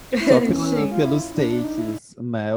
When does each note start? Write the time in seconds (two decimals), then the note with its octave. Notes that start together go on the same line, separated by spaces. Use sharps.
0.19 E4
0.33 B3
0.48 C#4
0.91 F4
1.05 E4
1.34 D4
1.50 D4
1.64 D#4
1.78 E4